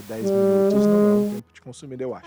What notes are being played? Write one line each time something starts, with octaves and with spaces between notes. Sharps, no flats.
G3
G#3